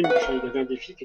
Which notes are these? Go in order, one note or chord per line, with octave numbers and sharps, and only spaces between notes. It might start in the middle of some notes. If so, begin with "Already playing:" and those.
F#5
B4
F5
A#4